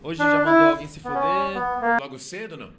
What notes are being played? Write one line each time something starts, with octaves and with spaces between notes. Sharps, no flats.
D4
E4
B3
C#4
B3
A#3